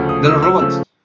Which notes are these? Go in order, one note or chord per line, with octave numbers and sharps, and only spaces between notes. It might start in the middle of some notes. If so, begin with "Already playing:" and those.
Already playing: D2 C#3 F3 A3
D#6
E6
E6
C#3 F3 A3 E6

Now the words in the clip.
de los robots.